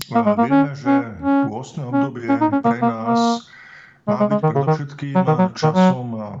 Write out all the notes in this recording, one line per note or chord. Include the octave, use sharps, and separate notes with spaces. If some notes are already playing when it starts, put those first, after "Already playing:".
A#3
G#3
A#3
C#4
C#4
C#4
C#4
C#4
D#4
C#4
A#3
A#3
A#3
G#3
G#3
G#3
D#3
C#3
D#3
F#3
D#3
F#3
D#3
F#3